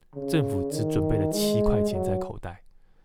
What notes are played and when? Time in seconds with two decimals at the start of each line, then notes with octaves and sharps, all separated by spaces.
0.15 C#3
0.73 D#3
1.32 G#3
1.90 F#3